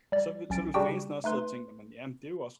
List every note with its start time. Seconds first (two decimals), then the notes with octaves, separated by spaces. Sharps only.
0.12 G3 D5
0.50 B1 C#4 A6 D7
0.74 C#3 G3 D4 F#4 G4 G5
1.24 A3 D#4 B4 C6